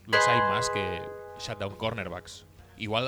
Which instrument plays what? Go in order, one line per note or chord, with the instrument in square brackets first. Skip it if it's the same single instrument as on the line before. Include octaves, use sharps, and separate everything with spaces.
[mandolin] G#4 B4 C5 D#5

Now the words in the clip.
los hay más que shutdown cornerbacks. Igual